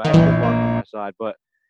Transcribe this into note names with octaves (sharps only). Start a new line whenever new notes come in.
D#3
A#1 E3
A#3